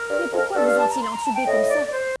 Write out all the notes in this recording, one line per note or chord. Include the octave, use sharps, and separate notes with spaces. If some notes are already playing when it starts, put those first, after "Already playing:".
Already playing: A#4
G2
F2
G2 A4
F5
A5
A#5
C6
A#5
A5
G5
A2 D#5
D5
D5
C5